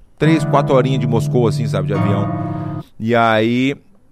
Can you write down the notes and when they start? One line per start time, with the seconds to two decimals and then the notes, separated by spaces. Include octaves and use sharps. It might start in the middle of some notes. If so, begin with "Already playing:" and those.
0.22 D3 E3 G#3 B3 D4
1.94 G1 A2 F3 D4 D#4 C#6